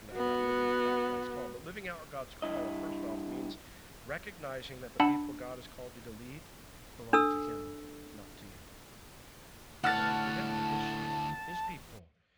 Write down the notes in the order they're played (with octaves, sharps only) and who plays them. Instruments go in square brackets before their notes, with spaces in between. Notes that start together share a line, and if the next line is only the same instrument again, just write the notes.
[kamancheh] B3 F#4
[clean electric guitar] G2 E4 D#5
[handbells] D4 F#5 A5 B5 E6
[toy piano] D4 A4 E6
[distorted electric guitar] D2 C#5 [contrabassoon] A2 [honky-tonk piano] F#5 F6 A6 [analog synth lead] A5